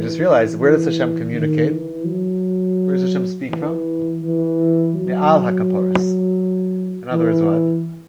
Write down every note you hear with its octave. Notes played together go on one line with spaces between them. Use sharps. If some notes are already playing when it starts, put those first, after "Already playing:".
Already playing: E3
E3
D#3
E3
F#3
E3
E3
F#3
E3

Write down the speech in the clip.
just realized, where does Hashem communicate? Where does Hashem speak from? Me'al hakaporas. In other words, what?